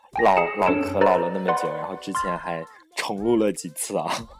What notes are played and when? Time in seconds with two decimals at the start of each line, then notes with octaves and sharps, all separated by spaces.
0.16 G5 G#5 A#6
0.37 G#4 G#5 C#7 E7
0.66 F#2 D4 A4 C#5 D7 E7
1.01 A4 B4 C5 D5 D#5 A#5
1.48 B4 D5 F#5 B5 C6
2.15 C6 F6 A6